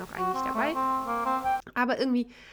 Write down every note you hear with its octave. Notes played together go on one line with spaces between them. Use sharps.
F#4
C4
A3
C4
A#3
C4
G5